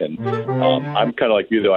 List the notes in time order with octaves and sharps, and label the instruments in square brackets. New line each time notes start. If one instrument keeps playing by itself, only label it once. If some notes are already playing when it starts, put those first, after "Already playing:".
[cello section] A#2
[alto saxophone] G4
A4
[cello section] C3 [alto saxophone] G4
[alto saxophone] C5
[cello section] D3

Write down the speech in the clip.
And um, I'm kind of like you, though.